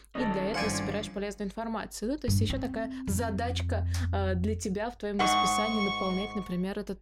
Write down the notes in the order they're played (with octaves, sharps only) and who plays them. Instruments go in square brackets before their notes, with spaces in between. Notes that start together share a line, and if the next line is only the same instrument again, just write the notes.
[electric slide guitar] D#3 G3 C#4 [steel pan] A4 D5 D#5
[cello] G2 F3 [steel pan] C5 F5 G#5 [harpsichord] D5 F#5
[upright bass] G2
C4
F2
[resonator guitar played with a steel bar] G#2 F#5 [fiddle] C#6